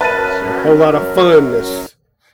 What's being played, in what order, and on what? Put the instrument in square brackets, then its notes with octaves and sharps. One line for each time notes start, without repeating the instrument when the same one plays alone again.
[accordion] F#2 F#3 [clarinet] A#4 [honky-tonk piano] B4 [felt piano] A5 A6 D#7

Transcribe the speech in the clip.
Sure. a whole lot of funness.